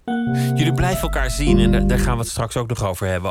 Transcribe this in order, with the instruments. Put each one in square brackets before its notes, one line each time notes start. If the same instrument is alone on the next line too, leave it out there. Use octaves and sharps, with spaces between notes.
[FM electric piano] A#3 F#5
[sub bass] C3
[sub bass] G1 [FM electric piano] E5
[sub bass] F#1
[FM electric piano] D2 G3 F4